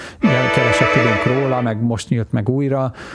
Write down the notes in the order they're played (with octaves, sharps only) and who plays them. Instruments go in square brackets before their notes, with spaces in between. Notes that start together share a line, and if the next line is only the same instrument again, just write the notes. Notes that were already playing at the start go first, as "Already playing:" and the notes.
[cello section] D#4 E4 A4 B4 D5 E5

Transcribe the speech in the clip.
keveset tudunk róla, meg most nyílt meg újra,